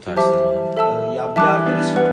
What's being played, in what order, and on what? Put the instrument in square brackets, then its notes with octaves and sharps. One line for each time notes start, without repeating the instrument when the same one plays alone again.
[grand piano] F#3
[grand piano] E3 G3 [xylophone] G4 C5 E5 A5 D6
[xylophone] A4 E5 A5 E6
[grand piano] E3 G3 [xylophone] E5 A5 D6 F#6
[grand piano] B3 D4
[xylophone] B4 F#5